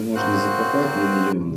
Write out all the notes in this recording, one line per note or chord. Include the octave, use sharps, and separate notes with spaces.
C#3 A#3 C4 F#4 C5 F#6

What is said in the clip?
можно закопать на миллион